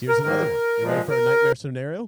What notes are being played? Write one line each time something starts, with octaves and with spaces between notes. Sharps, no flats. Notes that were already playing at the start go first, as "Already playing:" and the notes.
A#4
G#2 D#3 A#3 A#4
A#2 F3 G#3
A#4